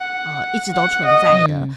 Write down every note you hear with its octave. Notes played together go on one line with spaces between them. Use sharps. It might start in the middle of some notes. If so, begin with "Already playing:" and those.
Already playing: F#5
F#5
D#5